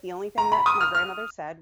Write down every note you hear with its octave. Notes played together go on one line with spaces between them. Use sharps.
A#5
B5
D#6
F6
F6